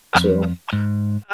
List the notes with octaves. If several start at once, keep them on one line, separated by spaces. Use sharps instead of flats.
F2
G#2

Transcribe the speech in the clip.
So